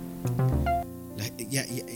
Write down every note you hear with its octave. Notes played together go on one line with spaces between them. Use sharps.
B2
C3
D2
F5